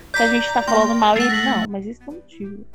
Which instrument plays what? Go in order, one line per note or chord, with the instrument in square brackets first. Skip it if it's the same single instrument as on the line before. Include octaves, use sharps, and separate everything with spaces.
[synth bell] D5 A#5 [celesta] G6 B6
[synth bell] A#3 G5 [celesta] C6
[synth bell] A3 F#5 [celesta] C7
[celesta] A#6 B6 F#7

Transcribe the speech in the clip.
que a gente tá falando mal e ele, não, mas isso é motivo.